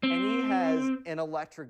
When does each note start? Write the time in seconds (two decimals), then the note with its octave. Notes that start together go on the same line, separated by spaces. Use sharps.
0.03 C4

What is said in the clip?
and he has an electric